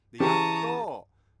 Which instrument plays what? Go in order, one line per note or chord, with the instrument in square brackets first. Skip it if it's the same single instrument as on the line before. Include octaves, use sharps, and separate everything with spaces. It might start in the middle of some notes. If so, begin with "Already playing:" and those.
[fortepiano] C#3 G4 [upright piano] E3 [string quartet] A5 D#6 [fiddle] A#5 C#6